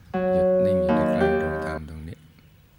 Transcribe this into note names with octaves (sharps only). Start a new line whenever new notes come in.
F#3
D#2
G4